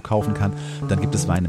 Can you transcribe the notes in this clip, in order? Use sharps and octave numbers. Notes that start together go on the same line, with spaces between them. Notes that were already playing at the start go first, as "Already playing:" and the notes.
D3
C#3
D3
E3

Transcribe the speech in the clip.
kaufen kann. Dann gibt es Weine